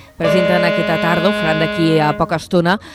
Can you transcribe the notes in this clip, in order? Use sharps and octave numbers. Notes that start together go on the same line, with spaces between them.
G#3 D5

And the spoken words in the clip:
presenten aquesta tarda, ho faran d'aquí a poca estona,